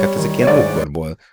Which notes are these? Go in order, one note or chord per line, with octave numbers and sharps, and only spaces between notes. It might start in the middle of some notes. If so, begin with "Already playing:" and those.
Already playing: G3 C#5
D#3
C#5
G#2 D5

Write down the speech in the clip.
Hát ezek ilyen ókorból